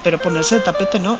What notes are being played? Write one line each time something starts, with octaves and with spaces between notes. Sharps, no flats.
C5
A#4
C5
D5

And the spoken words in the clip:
pero ponerse de tapete no.